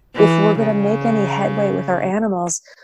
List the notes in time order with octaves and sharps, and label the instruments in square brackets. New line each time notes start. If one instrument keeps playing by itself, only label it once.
[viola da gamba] E3
C#3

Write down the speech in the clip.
if we're going to make any headway with our animals,